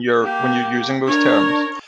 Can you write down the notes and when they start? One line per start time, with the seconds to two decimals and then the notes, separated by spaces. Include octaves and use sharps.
0.22 A#3 G4
1.07 D4 A#4 C#5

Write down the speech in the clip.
you're when you're using those terms?